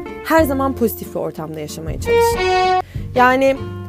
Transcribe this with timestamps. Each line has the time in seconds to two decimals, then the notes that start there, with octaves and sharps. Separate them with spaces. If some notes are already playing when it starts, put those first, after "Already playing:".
2.06 A#4
2.36 F#4